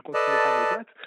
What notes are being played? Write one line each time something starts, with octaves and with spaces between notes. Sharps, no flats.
A4 B4 D5 D#5 A5